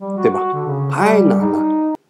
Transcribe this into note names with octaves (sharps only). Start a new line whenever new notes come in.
G3
F#4
F#4
D3
C#3
G3
D#4